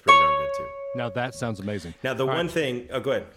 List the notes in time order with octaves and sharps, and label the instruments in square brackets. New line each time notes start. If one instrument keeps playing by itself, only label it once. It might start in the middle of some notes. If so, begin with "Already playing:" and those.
[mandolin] C#5 C#6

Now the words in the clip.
pretty darn good too. Now that sounds amazing. Now the All one right, thing. Oh, go ahead.